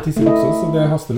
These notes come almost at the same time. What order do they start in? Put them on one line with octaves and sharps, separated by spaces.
A3 E4 D#5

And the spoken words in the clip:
på tisse i buksa, så det haster